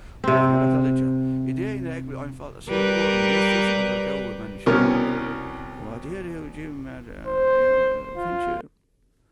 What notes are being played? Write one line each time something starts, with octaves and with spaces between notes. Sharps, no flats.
C3 C4
G3 A#4 B4
C2 B2 C#4 A#4 F6
C5
F4